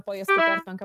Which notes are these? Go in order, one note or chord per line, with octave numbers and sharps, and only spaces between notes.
G4
E4